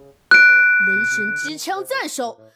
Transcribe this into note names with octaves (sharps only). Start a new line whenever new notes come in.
F#6 D7